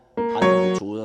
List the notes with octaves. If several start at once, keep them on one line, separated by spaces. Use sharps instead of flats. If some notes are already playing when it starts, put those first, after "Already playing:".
A#3
F#3 C#5